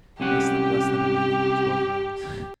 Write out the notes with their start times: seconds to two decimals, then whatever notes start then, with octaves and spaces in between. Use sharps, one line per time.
0.20 C2 C#4 G4 F#5